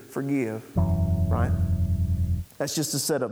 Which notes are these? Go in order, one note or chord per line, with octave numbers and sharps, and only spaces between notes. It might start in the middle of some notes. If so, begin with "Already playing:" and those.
E1 F#2 E3 F#3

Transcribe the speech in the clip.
Forgive, right? That's just a setup.